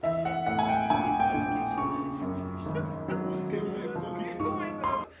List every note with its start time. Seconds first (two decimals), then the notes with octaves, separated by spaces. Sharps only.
0.03 E3 E5
0.25 F#5
0.46 A2 F#5
0.59 G#5
0.69 G5
0.90 A#1 G#5
1.20 G5
1.34 A#1
1.78 C#3 C#6
2.21 F#2
2.66 G#1
3.08 F#3
3.52 G#3
3.95 F3
4.39 G#2 C#6
4.84 C6